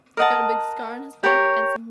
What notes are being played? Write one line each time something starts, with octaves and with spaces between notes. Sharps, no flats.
A#4 D#5 F#5 A5
G4 A#4 C#5